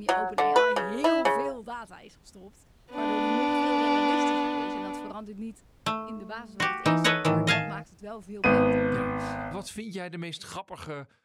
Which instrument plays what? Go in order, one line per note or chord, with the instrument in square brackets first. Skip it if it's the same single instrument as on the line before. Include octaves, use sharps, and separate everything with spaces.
[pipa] F#3
D3
B4
C#3
E4
C#3
[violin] B3 D4
[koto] A3
F#4 G4
E3 D#4
A4 B4 C#5 D#5 F#5
A2 D#3 E3
D#5 F5 G#5 A5
[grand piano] G#1 B3 D#7